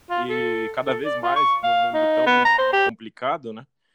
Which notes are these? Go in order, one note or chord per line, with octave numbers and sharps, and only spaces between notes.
F4
A4
A4
D5
F4
C#6
F5
D#4
B3
A#5
C5
G4